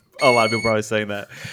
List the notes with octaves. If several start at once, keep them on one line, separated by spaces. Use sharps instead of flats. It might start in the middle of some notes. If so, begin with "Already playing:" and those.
C#7